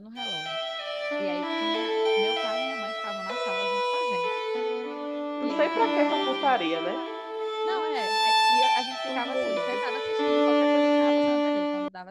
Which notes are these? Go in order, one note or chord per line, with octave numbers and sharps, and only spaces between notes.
G5
E5
D5
D4
E4
A4
G5
E5
E5
B4
A4
B3
D4
E4
D4
G4
G4
E4
A4
A4
A5
G5
E5
D5
B4
A4
D4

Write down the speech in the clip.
no relógio. E aí tinha, meu pai e minha mãe ficavam na sala junto com a gente. Não sei quando que essa putaria, né? Não, é, e a gente ficava assim, moído. sentada assistindo qualquer coisa que tava passando na TV. Quando dava